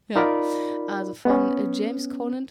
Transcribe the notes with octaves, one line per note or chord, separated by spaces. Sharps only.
D#4 F4 A#4 D5 B5
B3 C#4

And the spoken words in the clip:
Ja. Also von äh, James Conant,